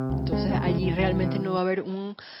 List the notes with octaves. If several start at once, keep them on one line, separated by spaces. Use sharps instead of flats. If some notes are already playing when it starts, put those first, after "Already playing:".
Already playing: C3
C#2
C#2 G#3 C4
G#3 C4
C3
E3 G#3
C#2
E3
C2 E3
C3